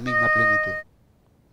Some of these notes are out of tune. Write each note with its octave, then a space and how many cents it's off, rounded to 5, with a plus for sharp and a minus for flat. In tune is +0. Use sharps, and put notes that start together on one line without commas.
D#5 -15